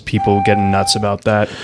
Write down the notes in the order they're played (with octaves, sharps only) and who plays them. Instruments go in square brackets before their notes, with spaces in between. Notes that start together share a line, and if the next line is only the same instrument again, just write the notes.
[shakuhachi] G5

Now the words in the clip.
people getting nuts about that.